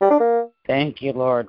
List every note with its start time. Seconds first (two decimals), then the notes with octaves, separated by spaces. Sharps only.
0.01 G3
0.10 D4
0.20 A#3